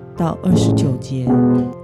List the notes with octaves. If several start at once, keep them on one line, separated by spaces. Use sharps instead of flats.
A1 A2 F3 G#3 C#4
B2 G#3 B3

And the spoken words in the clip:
到二十九节，